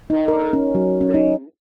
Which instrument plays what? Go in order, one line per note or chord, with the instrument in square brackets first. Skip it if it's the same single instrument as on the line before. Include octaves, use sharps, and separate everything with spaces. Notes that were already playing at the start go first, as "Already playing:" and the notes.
[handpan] D#4
A#4
C#4
F#3
C#4
D#4